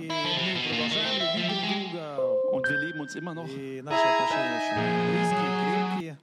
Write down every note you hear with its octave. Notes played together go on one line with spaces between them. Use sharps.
E4
F3
C3
B2
A#2
D#3
C4
E5
F3
G4
G#3
C5
G6
E4 G#4 A#5
D#4 E5 G#5
A#2 F3 G#4
F#3